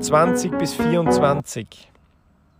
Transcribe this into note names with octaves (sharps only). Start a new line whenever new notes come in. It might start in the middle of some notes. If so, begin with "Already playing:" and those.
Already playing: C#2 B2 F#3
B3
C#4
A#3
E2 B2 F#3 B3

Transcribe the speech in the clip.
20 bis 24,